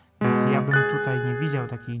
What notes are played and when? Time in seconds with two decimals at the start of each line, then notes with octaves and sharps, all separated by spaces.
0.21 B2 G#3
0.71 G#4 F#6 A6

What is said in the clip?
Więc ja bym tutaj nie widział takich